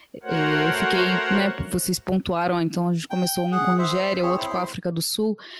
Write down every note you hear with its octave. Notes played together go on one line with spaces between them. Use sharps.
A3 F#4 A#4 C5 C#5 F#5
G5
G#4 F#5
C5 E5
C4 G#4 C#5
E4 C5